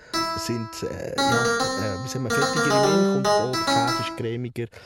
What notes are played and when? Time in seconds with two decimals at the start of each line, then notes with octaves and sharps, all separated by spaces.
0.14 E4
1.18 C#4
1.32 A#3
1.45 A#3
1.60 C4
2.30 A#3
2.42 C4
2.57 A#3
2.70 G#3
2.83 G3
3.25 G#3
3.54 E4
3.67 C#4
3.88 E4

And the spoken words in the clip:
sind äh, ja, äh, wie sagen wir, fettigere Milch und auch der Käse ist cremiger,